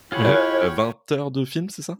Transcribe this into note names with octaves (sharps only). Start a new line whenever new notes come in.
E4 F4 G4 G#4 C#5 F#5